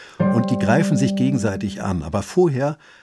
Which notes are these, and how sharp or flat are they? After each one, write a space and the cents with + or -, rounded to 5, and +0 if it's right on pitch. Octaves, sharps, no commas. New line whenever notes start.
G3 +0 C5 +15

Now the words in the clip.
Und die greifen sich gegenseitig an. Aber vorher